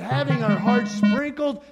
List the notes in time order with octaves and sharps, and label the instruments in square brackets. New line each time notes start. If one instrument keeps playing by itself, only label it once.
[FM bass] C3
D#3
G#3
G#3
G#3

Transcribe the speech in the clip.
having our hearts sprinkled